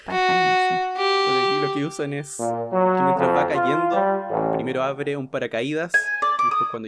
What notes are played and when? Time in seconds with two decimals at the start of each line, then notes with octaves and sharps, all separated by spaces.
0.11 F#4
0.97 G4
2.39 A#2
2.72 F#3
3.16 F2
3.53 F4
3.93 G3
4.30 A1
5.94 G#5
6.22 D5
6.39 D6
6.51 D#6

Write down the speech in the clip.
Pathfinder, sí. Por aquí lo que usan es que mientras va cayendo, primero abre un paracaídas y después cuando